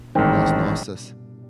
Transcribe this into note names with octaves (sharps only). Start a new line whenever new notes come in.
A1 G#2 D#3 C4